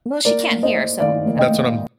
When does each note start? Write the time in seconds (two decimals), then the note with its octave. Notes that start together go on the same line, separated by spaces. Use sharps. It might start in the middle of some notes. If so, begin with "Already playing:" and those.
0.25 A#3 A#4 D5
0.51 A#3
0.63 C5 D#5
0.76 A#3
1.00 D#3 D5 F5
1.25 A#3
1.39 D#5 G5
1.51 A#3